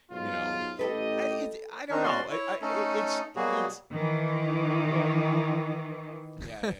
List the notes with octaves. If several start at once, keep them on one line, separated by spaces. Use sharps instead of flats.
B1 G#2 F4
A1 G4 A4 B4 D#5
D#3 D4 D#4
B2 C#4 F#4 D5 C6
E4 C#5
A3 C#4 D#4 A4
B2 F#3 G3 A#3 F#4 G#4
D#3 E3